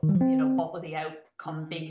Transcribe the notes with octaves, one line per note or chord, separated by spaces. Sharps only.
D#3
G3
F3
C4